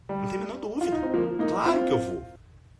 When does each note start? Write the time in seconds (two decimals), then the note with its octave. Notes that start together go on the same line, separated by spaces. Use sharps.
0.09 G3
0.81 F4
0.92 D#4
1.03 C4
1.14 F3 A#3
1.39 A#3 D#4
1.65 C4 F4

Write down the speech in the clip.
Não tem a menor dúvida. Claro que eu vou.